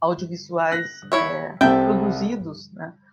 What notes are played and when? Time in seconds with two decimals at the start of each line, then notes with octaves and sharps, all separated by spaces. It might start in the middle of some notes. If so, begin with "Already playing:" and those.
0.72 F#6 A#6
1.12 E4 C#5 E5
1.61 C2 C3 A4 E5 G5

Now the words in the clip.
audiovisuais é, produzidos, né,